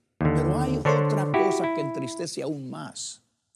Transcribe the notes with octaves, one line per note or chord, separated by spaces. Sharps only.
D#2 D3
D3 D4 C5 C#5
E4 F#4 G4
E4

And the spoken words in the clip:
Pero hay otra cosa que entristece aún más.